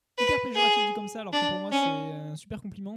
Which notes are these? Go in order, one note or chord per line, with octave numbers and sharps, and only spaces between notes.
B4
G#4
D4
C#4